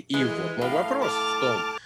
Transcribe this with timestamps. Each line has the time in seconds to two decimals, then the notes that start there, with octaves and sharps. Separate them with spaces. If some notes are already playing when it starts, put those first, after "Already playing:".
0.14 E3 G#3
0.61 A2 F5
1.02 A5 D6 F6